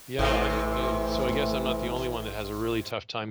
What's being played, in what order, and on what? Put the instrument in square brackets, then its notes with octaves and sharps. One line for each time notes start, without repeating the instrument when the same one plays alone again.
[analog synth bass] A1 [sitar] G#2 C3 [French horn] E3 [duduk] A3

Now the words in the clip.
Yeah, I'm. Uh, so I guess I'm not the only one that has a really tough time